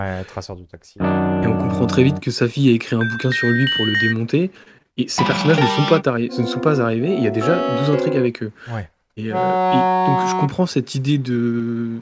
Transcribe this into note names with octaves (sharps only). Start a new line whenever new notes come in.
F#2 D#3 F#3 D4
G6
A#6
F#7
A#6
F3 G3 B5
G3 A#4 G5 A5
B3 C4 F4
A2 A#3 F#4 E5
B3 C#4 E6
C4 F#4 B4 C5
F#3